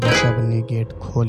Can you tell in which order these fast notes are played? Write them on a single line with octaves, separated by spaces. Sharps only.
C4 D#4 E4 B4 G#4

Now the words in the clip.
ऋषभ ने गेट खोल